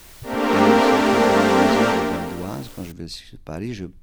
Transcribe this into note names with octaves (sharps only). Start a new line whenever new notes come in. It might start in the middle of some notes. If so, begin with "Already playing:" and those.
A3 A#3 C4 D4 G4 A#4